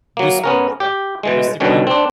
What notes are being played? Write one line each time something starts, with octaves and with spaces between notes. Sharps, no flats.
F#3 A#3
B3 C#4 A#4
G4
B2 E3 G#3
C2 B2 D3 D#3 C#4
C4 D4